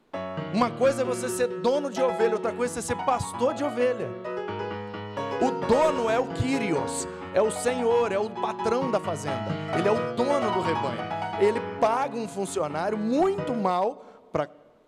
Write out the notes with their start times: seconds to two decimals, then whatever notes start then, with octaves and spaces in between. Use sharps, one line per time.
0.13 F#2 C#5 E5
0.37 D#3
0.60 A#2
0.83 A#2
1.05 F#3
1.28 F#3
1.50 F#3
1.74 F#3
1.96 F#3 E5 G#5
2.08 E5 G#5
2.19 F#3 E5 G#5
2.43 F#2
2.65 E3
2.88 F#2 G#5 B5
2.99 F#5 A#5
3.10 F#2 G#5 B5
3.23 A#5 C#6
3.33 A#2 G#5 B5
3.49 E5 G#5
3.57 A#2
3.64 D#5 F#5
3.79 A#2 C#5 E5
4.02 F#3
4.24 F#3 B4 D#5
4.37 G#4
4.48 G#2 A#4
4.59 G#4 B4
4.71 G#2
4.94 G#2
5.16 C#3 A#4 C#5
5.31 G#4 B4
5.40 F#3
5.46 A#4
5.62 E2 A#4 C#5
5.73 B4 D#5
5.84 F#3 A#4 C#5
5.96 A#4
6.07 C#3
6.30 E3
6.53 C#3 G#4 B4
6.76 E2 A#4 C#5
7.00 F#3
7.21 F#2
7.44 F#2 B4 D#5
7.56 D#5 F#5
7.68 F#2 E5 G#5
7.79 F#5 A#5
7.90 A#2 G#5 B5
8.14 A#2
8.35 F#3 G#5 B5
8.59 F#3 G#5 B5
8.81 D#3 A#5 C#6
9.04 G#2
9.27 G#2 E5 G#5
9.50 D#3
9.68 E5
9.73 A#2 D#5 F#5
9.84 B4 D#5
9.95 A#2 B4 D#5
10.19 F#3 B4 D#5
10.30 C#5 E5
10.42 A#2 D#5 F#5
10.48 B5
10.52 F#5 A#5
10.64 G#2 A#5 C#6
10.75 G#5 B5
10.87 E3
10.98 D#5 F#5
11.10 G#2 E5 G#5
11.22 F#5 A#5
11.33 G#2 E5 G#5
11.44 A#4 C#5
11.55 F#2 G#4 B4
11.78 C#3
12.01 C#3
12.25 C#3
12.47 F#2
12.70 F#2
12.92 E3
13.16 F#2
13.38 D#3 B4 D#5